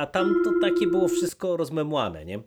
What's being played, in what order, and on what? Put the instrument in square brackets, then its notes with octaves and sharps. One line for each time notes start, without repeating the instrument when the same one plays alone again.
[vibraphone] E4 F4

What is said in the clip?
A tam to takie było wszystko rozmemłane, nie?